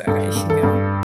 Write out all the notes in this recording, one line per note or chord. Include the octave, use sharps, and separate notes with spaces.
G2 A4
G2
A4
G2